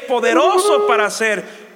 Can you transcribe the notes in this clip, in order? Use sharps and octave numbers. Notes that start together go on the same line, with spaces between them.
B4
E4
F#4
F#4
G#4